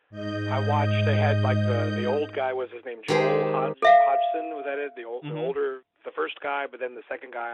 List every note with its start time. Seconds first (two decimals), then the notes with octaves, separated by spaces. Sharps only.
0.10 G#2 D#5 G6
3.08 D#3 G#3 G4 G#4 C5
3.82 A4 E5 F5